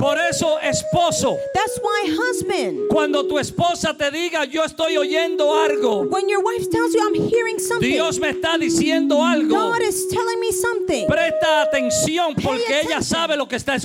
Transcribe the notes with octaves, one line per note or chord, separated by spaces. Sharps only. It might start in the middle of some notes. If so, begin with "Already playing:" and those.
D#5
C#5
D#5
D#5
D#5
D#5
B4
C#5
B4
A#4
D#4
E4
F#4
F#4
G#4
F#4
F#4
G#4
F#4
E4
G#4
F#4
E4
C#4
B3
D#4
F#4
F#4
D#5
D#5